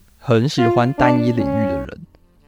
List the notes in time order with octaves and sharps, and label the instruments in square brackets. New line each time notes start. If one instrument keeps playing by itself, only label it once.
[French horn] F4
D4
C#4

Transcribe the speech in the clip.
很喜欢单一领域的人。